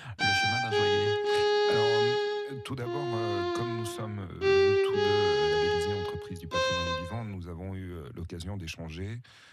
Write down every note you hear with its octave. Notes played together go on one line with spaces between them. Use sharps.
G5
G#4
G#4
F4
G4
G#4
C5